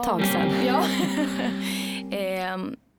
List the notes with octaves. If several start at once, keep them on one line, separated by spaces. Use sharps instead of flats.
G3 A#3 C4 C#4 G4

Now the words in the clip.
ett tag sedan. Ja. Ehm,